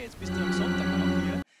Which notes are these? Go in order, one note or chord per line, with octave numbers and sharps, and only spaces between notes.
F2 F#3 C#4 G4 F#6 B6